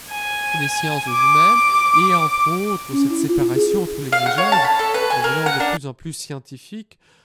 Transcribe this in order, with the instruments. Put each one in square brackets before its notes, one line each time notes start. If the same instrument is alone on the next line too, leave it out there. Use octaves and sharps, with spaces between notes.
[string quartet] G#5
D6
[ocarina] C#4
E4
F4
G#4
[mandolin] F5
F#5
C#5
A5
B5
A4
B4
G#5
A#4
F#5
D4